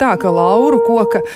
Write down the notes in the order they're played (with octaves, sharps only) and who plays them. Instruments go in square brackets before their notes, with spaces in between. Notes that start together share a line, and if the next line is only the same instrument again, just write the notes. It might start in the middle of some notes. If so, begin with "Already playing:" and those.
[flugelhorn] A#4